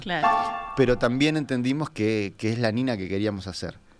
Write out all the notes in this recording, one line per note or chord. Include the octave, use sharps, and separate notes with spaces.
F5 G5 A5 C#6 D6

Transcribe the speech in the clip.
Claro. Pero también entendimos que, que es la Nina que queríamos hacer.